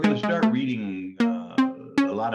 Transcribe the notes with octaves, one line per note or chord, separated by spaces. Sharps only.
G#3
G#3
A3
A#3
C4
C#4